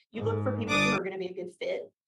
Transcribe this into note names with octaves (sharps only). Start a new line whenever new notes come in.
G#2
G1 D4 D6 D#6